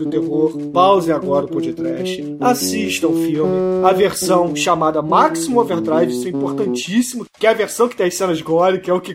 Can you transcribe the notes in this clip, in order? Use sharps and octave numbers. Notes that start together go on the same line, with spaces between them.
D3
E3
E3
D3
C#3
E3
F#3
E3
E3
F#3
D3
C#3
F#2
E3
F#3
F#3
E3
D3
F#3
E3
C#3
A2
B2
C#3
B2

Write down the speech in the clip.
do Terror, pausem agora o podcast, assistam o filme, a versão chamada Máximo Overdrive, isso é importantíssimo, que é a versão que tem as cenas gore, que é o que